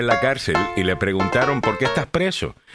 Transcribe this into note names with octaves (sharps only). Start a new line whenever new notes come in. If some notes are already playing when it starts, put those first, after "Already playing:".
C#5 F5
F4 A4
F4 A4
C5
F#4 A#4
A4 C5
A3 A#4 C#5